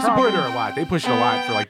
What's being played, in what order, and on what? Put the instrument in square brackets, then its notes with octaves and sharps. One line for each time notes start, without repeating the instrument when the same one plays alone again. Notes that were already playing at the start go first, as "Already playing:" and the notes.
Already playing: [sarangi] C4
[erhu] G5
[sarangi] B3 [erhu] G5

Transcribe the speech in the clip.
supported problem- her a lot. They pushed it a lot for like